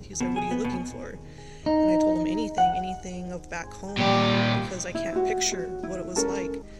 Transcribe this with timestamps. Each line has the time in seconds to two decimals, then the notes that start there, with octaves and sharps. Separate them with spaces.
0.20 B2
0.36 G#4
0.51 B3
0.64 B2
1.66 D#4
2.58 F#5
3.98 A#2 G3 G4
4.95 E4
5.16 F#4
5.52 F#4
5.83 E4
6.16 C#4 A4 A#4 A5